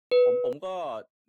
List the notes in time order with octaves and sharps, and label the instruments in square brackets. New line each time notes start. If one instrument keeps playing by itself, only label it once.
[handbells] B4